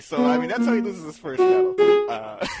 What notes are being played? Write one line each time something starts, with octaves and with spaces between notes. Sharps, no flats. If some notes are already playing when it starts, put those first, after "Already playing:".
B3
A#3
F#4
G#4